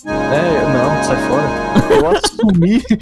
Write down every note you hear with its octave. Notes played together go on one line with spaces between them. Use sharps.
F#2 A#2 C#3 G#3 D#4 G#5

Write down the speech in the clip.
É, não, sai fora. Eu assumi